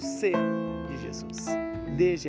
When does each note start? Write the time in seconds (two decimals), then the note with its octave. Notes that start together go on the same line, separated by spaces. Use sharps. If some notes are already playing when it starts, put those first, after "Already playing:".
0.02 C#4 E5
0.34 E3 A3 C5
0.66 D2
1.47 E4 E5 G5
1.86 D3 A#3